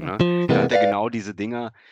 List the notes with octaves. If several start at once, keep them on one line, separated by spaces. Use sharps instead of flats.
F3
C3 E3 G#3 A#3 B3
B4 D5 F5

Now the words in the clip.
Ja, ne? Da hat er genau diese Dinger,